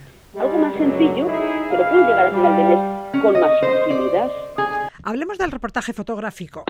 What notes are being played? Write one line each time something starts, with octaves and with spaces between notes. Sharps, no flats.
G3 G#3
C#2 F#2 B2 D3 F#3
D#4 E4 G#4
A#1 E3 F5
G3
C#4
D#5
C5
D5
G#4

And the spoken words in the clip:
Algo más sencillo, pero puedes llegar a final de mes con más facilidad. Hablemos del reportaje fotográfico.